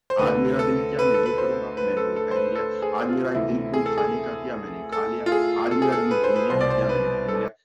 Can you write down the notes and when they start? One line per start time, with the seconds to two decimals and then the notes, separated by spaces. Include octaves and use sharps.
0.10 C5
0.19 D2 D3 B4
0.59 A4
0.99 B4
1.14 A4
1.26 B4
1.38 C5
1.77 B4
1.97 A4
2.16 A4
2.31 C5
2.36 B4
2.55 A4
2.82 G#4
3.09 F4
3.35 D2 C3 E3 E4
3.74 G#4
3.86 A4
3.98 G#4
4.92 A4
5.26 F4
5.32 G#4
5.71 A4
5.82 G#4
5.92 A4
6.11 B4
6.24 C5
6.36 B4
6.50 C2 B2 C5
6.61 D5
6.70 C5
6.89 B4
7.28 A4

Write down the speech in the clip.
आज मेरा दिल क्या, मैं ये करूँगा, मैंने वो पहन लिया। आज मेरा दिल कोई खाने का किया, मैंने खा लिया। आज मेरा दिन घूमने का किया, मैंने घूम लिया।